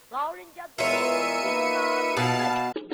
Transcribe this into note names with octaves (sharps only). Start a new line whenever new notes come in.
E2 G#3 F4 A#4 C#5 E5 C#7 D#7
A#3 D#4 B4
B2 F5 A5